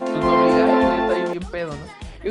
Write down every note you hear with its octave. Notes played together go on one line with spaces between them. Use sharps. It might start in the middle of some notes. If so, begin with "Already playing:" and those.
Already playing: A3 C4 F4
C6
A5